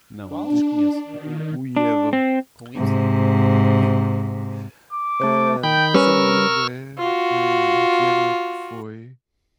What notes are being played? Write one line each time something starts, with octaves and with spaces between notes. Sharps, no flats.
D4
D#3
D4
C4
G#2 C3
D6
A3
D#3 G5 B5 G6
G3 C#4 A#4 B4 C#6 E6 F6
F4 F#4